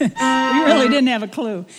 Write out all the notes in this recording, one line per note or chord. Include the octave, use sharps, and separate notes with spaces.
C4 A#5
A3 E5